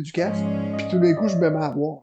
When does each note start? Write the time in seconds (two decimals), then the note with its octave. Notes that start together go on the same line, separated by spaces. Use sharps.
0.18 G#2 F3 G#3 C#4 D#5
0.46 D5
0.74 D#5
0.94 E5
1.02 D#5
1.17 D5
1.23 C#5
1.43 C5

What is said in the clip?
du casque. Puis tout d'un coup, je me mets à voir.